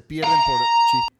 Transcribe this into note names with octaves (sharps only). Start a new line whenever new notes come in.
A#5